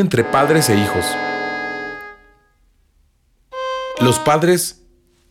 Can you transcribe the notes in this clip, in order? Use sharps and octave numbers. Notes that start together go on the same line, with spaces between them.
G#2 D3 B3 G#4
C5
D#4